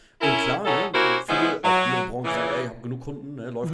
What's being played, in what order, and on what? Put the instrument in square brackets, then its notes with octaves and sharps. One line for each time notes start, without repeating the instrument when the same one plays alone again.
[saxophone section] C#4 E4 A#4
E3 F#3 C#4 G#4 A4
C#4 E4 F#4 G4 A#4 C5
F3 G#3 B3 C#4 E4
F#3
C#3 E3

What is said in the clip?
Und klar, ne, viele, auch andere Branchen sagen, ey, ich habe genug Kunden, ne, läuft